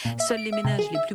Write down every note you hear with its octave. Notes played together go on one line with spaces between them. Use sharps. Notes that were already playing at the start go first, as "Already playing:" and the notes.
A#2
E5
D7
E5
C3
G#4
E5